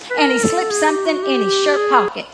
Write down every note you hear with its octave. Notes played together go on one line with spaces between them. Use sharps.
B4
A#4
A4
G#4
G4
F#4
G4
G#4